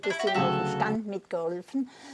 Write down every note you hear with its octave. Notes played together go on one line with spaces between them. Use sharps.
D4
E4
F#4
G4
D2 C#3 F#3 F#4 A4